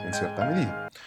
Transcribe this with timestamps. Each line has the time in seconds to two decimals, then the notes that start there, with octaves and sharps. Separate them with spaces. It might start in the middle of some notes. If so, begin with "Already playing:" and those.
Already playing: G#2 G#5 G#6
0.13 G#3 G5 G6
0.41 D#3 F5 F6
0.69 G#3